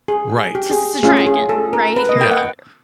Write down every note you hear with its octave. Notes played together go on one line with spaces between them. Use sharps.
G#4
G4
G#4
A3 C#4 F4 G#4
G#4
A4
A#4
B4
D#5
G5
F#5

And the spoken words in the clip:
Right. because it's a dragon, right? You're Yeah.